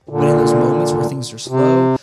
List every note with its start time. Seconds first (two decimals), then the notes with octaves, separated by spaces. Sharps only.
0.09 A#2 D3
1.48 C3